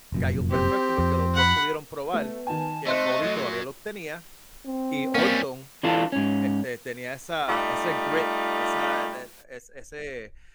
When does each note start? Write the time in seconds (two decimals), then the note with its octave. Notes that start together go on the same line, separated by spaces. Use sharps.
0.12 F1 F#2 A#2
0.50 C4 G4
0.98 F2
1.34 F#5 B5
2.14 A3 B3
2.47 D#3 G#5 A5
2.86 A3 C4 D#5 E5 C6 F#6
3.22 F#2 F#3 A3
4.66 C4
5.15 G3 A#3 C#4
5.83 E3 D4 F4 A4
6.12 G#2 C#4
7.47 G3 A3 D#4 F4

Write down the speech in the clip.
cayó perfecto porque los dos pudieron probar que Foley todavía lo tenía y Orton este, tenía esa, ese grit, esa, ese